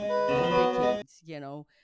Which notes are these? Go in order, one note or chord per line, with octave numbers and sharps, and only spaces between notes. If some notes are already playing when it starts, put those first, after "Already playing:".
Already playing: G#3
B4
C#3 B3
D#3
F3
F#3 B3
B3
G#3